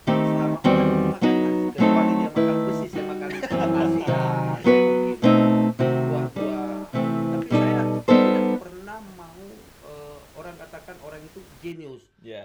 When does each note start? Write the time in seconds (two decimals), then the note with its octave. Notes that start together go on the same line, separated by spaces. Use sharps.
0.07 D#3 A3 C4 D#4 G4
0.64 E2 D#3 G3 C4 F#4
1.21 F#3 B3 D#4 F#4
1.78 F#3 A3 C4 D#4 A4
2.36 D#3 A3 E4 B4
2.93 G3 D#4 F#4
3.50 F#2 E3 G3 C4
4.07 C3 D#3 F#3
4.64 F#3 B3 F#4 B4
5.22 B2 A3 C4 D#4
5.79 C3 D#3 A3 C4 F#4
6.36 G3 B3 D#4
6.93 C3 E3 A3 C4
7.50 B2 G3 D#4 A4
8.08 G3 B3 D#4 A4 C5